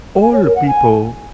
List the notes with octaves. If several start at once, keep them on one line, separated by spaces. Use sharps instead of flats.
G#5
C#5
A#4
F#5
G#5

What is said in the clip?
all people